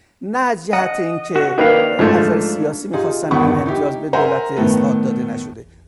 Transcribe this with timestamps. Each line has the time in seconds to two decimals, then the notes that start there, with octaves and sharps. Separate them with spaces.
0.73 D#5 F#5
1.36 F#4
1.58 D#3 A#3 D4 B4 F5
1.99 G#2 F3 A3
2.93 C3 D#4 F4 G#4
3.31 G1 E2 D3 D#3 B5 C#6
3.66 D#4 E4 G4
4.13 A#4 C5 E5 F#5 G#5 A#5
4.57 A2 D#3 A3 B3